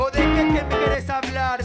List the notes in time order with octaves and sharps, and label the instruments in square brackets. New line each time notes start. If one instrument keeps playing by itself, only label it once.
[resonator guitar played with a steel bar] E2 C#3 F3 G#3 [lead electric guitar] D#4
[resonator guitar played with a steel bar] A#2 G3 C4 E4 A4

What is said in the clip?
¿O de qué que me quieres hablar?